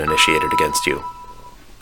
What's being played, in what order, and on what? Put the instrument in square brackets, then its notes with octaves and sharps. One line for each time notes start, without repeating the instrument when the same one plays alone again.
[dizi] B5 [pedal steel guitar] E6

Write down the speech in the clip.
initiated against you.